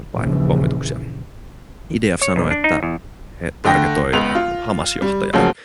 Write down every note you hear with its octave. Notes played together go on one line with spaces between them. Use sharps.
A#1 D#2 C#3 E3
C#5
B1
D4
D#4
E2
D3 A3 G5 A#6
C#2 B3 F7
F4
G3
D2 C#3 F3 F#3 A#3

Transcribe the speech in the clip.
painut pommituksia. IDF sanoi, että he targetoi Hamas-johtajaa.